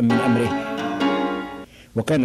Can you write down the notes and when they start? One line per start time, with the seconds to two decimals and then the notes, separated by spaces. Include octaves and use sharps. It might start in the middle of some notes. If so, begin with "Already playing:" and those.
0.10 E2 B2 C#4 G4 C#5 G#5
0.46 A3 C#4
0.78 G2 A#2
1.00 G3 C#4 F4 G#4 A#4 C#5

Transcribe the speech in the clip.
من أمره؟ وكان